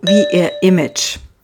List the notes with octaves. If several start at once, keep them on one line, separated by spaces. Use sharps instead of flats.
D5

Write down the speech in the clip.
wie ihr Image?